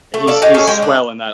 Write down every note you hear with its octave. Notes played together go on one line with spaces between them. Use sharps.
A3
A4 D5 F5
F#4 G4 D5 D#5
C#4 G#4 A4 C#5
G#3 G4
D4